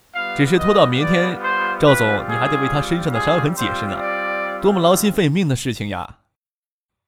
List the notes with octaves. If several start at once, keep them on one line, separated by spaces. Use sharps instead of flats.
G3 B3 F4 F5
D#5
D5
C5
G3 C4 F4 B4
G#4
G#4
G3 C4 F4 C5
D5